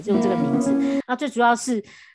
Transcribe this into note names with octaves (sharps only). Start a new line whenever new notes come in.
A#3 E4
C#4
B3
C#4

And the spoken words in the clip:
用这个名字。那最主要是